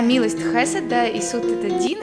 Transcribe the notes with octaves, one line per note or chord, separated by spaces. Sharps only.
E3 C5
E3 C5
G#3 B4
F3 B4
F3 B4
A#3 F4
C4 F#4